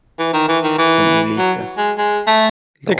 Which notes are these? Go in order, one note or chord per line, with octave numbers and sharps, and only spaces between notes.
E3
D#3
E3
D#3
E3
F#3
G#3
G#3
A3